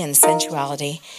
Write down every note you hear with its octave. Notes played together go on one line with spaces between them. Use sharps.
D#4 F4 A#4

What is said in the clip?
and sensuality,